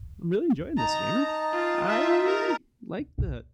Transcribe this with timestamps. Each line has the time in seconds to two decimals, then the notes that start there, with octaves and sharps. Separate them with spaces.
0.78 D#4 A5 A#5
1.53 F4
1.87 F4 E5
2.26 A#4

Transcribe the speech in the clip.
I'm really enjoying this, Jamer. I like the.